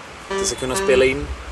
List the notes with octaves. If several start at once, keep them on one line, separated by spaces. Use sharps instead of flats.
G3
G3